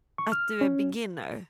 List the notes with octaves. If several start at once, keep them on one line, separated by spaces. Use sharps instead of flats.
C#6
F6
C#4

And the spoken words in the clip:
att du är beginner.